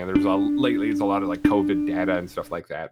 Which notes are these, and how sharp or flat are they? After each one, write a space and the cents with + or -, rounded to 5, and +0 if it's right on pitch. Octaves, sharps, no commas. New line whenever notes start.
D4 -5
D4 +15